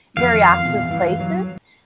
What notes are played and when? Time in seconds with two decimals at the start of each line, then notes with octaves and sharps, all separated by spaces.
0.17 F2 D#3 F5
0.65 E2 A#2
0.88 G2 E3
1.20 F#3